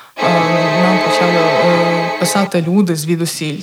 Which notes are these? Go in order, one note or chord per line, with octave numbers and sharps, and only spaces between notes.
A3 D#4 G#4 C5 B6 C#7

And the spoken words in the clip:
нам почали е, писати люди звідусіль.